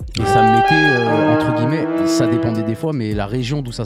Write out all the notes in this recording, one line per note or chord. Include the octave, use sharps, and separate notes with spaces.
G4
G#5
D#3
E3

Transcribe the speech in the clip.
Et Ouais. ça me mettait, euh, entre guillemets, ça dépendait des fois, mais la région d'où ça